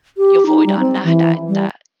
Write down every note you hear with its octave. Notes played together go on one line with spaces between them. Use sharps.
G4
D#4
G3
C4
E3
G3